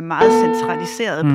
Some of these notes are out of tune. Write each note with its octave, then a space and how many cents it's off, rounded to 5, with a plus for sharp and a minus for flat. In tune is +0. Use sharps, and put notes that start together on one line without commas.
B3 -30 A4 +25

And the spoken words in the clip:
meget centraliseret mm.